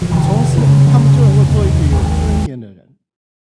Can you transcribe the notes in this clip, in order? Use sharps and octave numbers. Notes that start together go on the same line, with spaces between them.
F3
F1 D#3 F#3
C#3 A#3
G#3
F#3
F3 G#3
F1
D#2
G#1